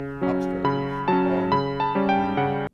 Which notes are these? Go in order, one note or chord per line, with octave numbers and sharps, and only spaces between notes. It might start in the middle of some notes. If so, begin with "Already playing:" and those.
Already playing: C#3
F#3 C#4
C#3 B5
F#3 C#4 A5
C#3 B5
A5
G3 C#4
G5
C#3 F#5